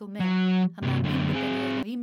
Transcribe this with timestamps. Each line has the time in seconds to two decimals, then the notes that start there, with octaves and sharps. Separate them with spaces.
0.20 F#3
0.82 G2 C3
1.04 F#2 D3
1.32 C4 G#4